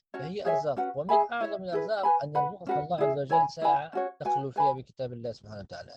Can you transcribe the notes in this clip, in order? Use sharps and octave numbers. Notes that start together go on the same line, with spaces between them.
C#4 F#4 C#5
G#4 C#5 E5 G#5
C#4 F#4 B4 F#5
G#4 E5 G#5 B5
E4 C#5 E5
E4 G#4 B4
B4 G#5 B5
B4 F#5 B5
C#4 F#4 B4 F#5
E4 G#4 E5
E4 C#5 G#5 B5
E4 B4 G#5 B5
C#4 F#4 C#5
F#4 B4 G#5
B4 G#5 B5